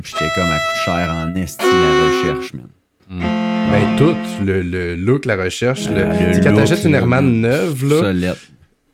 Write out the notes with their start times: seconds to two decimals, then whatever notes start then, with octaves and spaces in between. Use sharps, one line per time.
0.13 E5
1.59 C4 F#4
3.20 F3 A3
5.76 E3 G#3